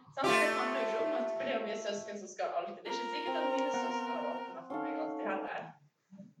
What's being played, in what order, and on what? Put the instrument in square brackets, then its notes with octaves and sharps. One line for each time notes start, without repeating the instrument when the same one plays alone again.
[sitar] A3 F4 G4
[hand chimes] F4 [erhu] A#4
[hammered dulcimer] C4
[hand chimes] B3 [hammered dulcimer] F#5
[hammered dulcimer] C#4 A4 F5 [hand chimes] D#4 F#5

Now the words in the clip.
sånn, så Det handler jo ikke om at fordi om vi er søsken, så skal alltid Det er ikke sikkert at mine søstre hadde åpna for meg alltid heller.